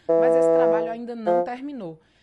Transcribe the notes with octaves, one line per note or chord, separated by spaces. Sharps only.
E3
F3